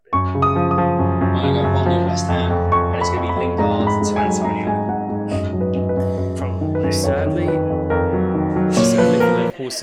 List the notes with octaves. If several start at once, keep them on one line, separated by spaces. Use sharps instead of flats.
F#2 C#6
C#3
D#6
F3
D#6
F3
F#2
F#2
C#3
F#2
F3
F3
F2
F2
F2 C#6
F2
B5
F2
B5
F2
G#2 A#5
G#2
B5
G#2
G#5
F#3
G#2 A#5
G#2 G#5
G#2 F#5
G#2
F#2 D#5
F#3
B4
F#2
B4
F#2
F#2 B4
F#2
D#3
B4
F#2
F2 C#5
D#3
D#3 B4
F2
F2 A#4
F#3
D#3
F#3
A#2 C#5
F3 B4
F3 A#4